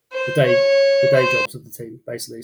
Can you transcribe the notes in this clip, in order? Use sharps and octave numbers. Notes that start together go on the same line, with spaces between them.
C5
C#5
C5